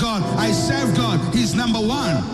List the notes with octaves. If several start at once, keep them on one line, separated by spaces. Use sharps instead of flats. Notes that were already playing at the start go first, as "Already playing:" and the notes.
B2 G3 C4 F4
E4
F4
B2 G3 C4
A2 F3 C4
A2 F3 C4
E5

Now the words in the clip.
God, I serve God, He's number one.